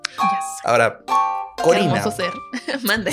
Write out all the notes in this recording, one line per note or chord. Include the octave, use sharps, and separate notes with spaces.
G5 G#5 C#6 D#6
G4 C5 A5 C#6
C5 F5
D6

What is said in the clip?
Ahora, Corina. hermoso ser. Mande.